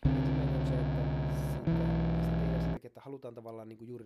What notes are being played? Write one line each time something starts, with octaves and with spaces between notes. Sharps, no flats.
C2 D3 C4
B1 E3